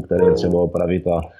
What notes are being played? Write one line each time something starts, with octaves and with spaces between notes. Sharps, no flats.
G#2 F3 G#3 A#4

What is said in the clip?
které je třeba opravit a